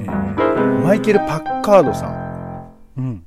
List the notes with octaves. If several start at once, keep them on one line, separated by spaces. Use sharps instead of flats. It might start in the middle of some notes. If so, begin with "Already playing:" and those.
D2 G2
D4 E4 G#4 A#4 C5
C3 G#3 B3 C4
D#4 G5
C4 G5
F1 G5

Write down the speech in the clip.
えー、マイケル・パッカードさんうん。